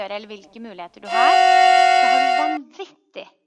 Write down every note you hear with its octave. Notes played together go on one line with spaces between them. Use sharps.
F#4 F5